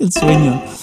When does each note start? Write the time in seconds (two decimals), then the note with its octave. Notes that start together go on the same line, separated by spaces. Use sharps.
0.16 E4
0.22 G4
0.28 C4
0.34 F#4